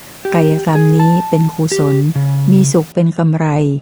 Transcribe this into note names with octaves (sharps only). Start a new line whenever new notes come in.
G4
G#4
A5
G4
C#3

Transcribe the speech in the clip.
กายกรรมนี้เป็นกุศลมีสุขเป็นกำไร